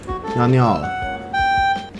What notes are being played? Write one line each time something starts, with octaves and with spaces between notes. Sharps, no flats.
F#4
A4
E6
F#5
G5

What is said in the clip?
尿尿了。